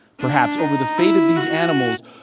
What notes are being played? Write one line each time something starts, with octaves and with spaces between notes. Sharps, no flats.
D4
D#4
E4
F#4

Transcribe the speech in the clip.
perhaps, over the fate of these animals